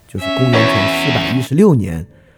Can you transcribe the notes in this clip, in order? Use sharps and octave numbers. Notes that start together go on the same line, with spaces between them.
C#4 E5
E2 F#3 E4 C#5